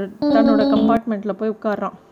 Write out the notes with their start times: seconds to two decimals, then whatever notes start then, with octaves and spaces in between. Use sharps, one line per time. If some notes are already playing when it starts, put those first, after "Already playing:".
0.22 D4
0.30 C#4
0.46 C#4
0.61 C#4
0.76 A3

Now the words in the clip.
தன்னோட கம்பார்ட்மெண்ட்டில் போய் உட்கார்றான்.